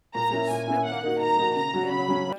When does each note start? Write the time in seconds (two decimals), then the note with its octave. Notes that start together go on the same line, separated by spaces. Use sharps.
0.15 A#2 A#5
0.33 A#3 C#4 E4
0.50 A#2 G#5
0.68 A#3 C#4 E4
0.85 D#3 F#5
1.03 A#3 D#4 F#4
1.21 D#3 A#5
1.38 A#3 D#4 F#4
1.56 C#3 A#5
1.73 F#3 C#4 F#4
1.90 C#3 B5
2.08 F#3 C#4 F#4